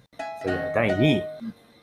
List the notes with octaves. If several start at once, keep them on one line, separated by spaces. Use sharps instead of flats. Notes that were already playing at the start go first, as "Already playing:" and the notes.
E5 G#5
E5
D#3 A#3 C#4 D#5 F#5
D#5 F#5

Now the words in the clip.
それでは第2位。